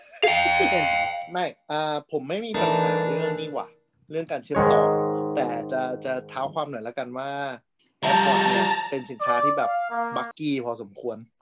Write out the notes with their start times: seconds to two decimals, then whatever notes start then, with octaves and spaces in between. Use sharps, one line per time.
0.24 F5 G5
2.54 E3 A3 D4 D#4 A#4
4.55 G#2 D#3 G#3 C#5
8.03 F3 G3 A5 A#5
9.21 D5
9.59 F5
9.90 A#3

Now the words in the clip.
ไม่เป็นเหรอ ไม่ อ่า ผมไม่มีปัญหาเรื่องนี่ว่ะเรื่องการเชื่อมต่อแต่จะจะเท้าความหน่อยแล้วกันว่า AirPods เนี่ยเป็นสินค้าที่แบบ บักกี้พอสมควร